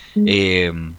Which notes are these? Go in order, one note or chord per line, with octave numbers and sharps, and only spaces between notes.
G#3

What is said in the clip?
Eh,